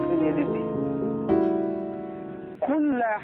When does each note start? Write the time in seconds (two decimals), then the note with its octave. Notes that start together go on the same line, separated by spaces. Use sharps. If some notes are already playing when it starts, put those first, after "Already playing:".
Already playing: C#2 C#3 D#4 F4
0.20 E3
0.47 A3
0.74 C#3
1.01 A3
1.28 G3 E4 F#4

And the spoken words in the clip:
slijediti kulla